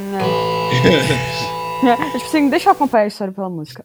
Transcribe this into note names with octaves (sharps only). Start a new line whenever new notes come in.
A1 G#5 B5